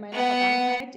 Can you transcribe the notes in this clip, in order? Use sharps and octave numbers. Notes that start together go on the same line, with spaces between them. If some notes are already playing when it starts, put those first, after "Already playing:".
B3 F#5